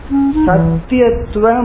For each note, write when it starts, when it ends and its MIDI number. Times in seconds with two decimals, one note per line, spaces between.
0.11 0.30 61
0.34 0.49 63
0.50 0.76 52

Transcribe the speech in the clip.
சத்தியத்துவ